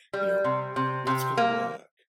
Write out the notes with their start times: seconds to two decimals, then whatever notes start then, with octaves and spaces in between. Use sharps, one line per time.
0.13 G3
0.44 C3
0.76 C3
1.07 C3
1.37 A#3